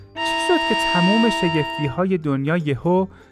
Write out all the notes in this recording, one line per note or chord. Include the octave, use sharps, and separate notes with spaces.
E4 A#5